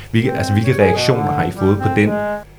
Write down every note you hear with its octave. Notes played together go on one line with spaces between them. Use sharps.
C4
C#5
G#4
B2
D3
G3
C4
G#3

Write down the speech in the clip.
Hvilke, altså, hvilke reaktioner har I fået på den